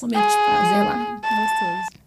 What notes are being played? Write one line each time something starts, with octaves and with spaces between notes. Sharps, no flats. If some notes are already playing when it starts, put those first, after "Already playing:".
G#4
A5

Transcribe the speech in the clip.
Momento de paz é lá. Gostoso.